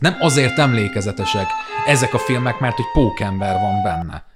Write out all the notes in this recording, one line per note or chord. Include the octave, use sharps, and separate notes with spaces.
C4 F5
A5 E6
G#4 A5
A4 C5
A#5
F#5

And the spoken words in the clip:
nem azért emlékezetesek ezek a filmek, mert hogy pókember van benne.